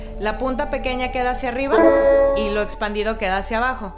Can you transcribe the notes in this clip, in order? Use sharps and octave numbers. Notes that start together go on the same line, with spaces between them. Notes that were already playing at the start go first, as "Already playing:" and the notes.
A3
E4
C#4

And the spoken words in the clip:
la punta pequeña queda hacia arriba y lo expandido queda hacia abajo.